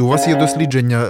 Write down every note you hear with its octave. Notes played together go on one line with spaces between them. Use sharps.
C#3
D#3
C#3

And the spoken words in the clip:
у вас є дослідження